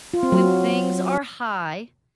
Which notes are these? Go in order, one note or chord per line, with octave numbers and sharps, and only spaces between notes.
F4
C4
F#3